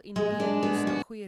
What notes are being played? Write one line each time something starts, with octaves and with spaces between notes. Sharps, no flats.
G#3
D4
B3
F#4